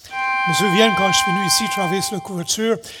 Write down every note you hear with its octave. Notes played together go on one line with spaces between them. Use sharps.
G5 C6